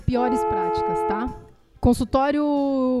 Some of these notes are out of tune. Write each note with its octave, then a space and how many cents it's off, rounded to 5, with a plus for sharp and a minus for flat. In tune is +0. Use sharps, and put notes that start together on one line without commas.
F4 -35 A4 -35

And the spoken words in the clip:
piores práticas, tá? Consultório